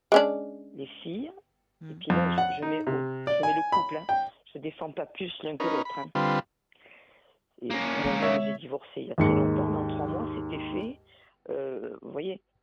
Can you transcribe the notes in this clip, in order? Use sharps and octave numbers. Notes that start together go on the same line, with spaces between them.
G#3 C#4 D4
F2
F#5
D#4
C3
D5
G#5
B5
G5
C#4 D#4 A#4 B4
B5
D3 G3 C4 F4 B4
A#3 C#4
D3 G#3
C#5 E5
D#2 G#2 C#7